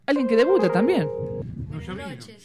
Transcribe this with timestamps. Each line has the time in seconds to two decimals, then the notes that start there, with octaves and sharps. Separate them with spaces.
0.16 C5
0.39 C5
0.50 A#4
0.59 G#4
0.70 A#4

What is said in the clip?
Alguien que debuta también. No, ya vino, noches.